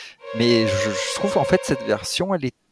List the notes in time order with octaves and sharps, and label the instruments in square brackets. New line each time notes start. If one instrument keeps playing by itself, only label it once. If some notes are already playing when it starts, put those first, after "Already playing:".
[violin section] A#4 C5 C#5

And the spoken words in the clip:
Mais je, trouve, en fait, cette version, elle, est,